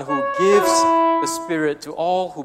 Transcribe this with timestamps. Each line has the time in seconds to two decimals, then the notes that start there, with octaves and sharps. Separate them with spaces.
0.09 C#5
0.35 C#5
0.53 F#4
0.62 E4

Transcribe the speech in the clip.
who gives the Spirit to all who